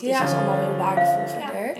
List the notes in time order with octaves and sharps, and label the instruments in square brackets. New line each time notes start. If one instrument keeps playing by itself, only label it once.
[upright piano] D3 F3 C#4 F4
[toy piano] F5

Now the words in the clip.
Dus dat is allemaal heel waardevol verder.